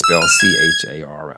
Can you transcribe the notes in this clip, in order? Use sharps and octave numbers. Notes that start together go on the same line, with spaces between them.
E6
D#7
F6
E7
G#6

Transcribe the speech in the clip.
spelled C H A R